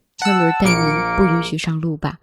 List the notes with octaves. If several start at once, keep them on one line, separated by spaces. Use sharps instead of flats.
F#5 A5 E6
A#1 A#3 C#7 D7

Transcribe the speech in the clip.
车轮带泥不允许上路吧？